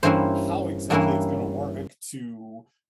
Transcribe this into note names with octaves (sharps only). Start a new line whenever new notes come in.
G2 E3 A#3 C#4 E4 C5
G2 E3 A#3 C#4 E4